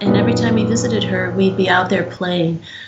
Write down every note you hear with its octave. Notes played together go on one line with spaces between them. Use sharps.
F#2 A#2 B3 D#4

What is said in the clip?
And every time we visited her, we'd be out there playing.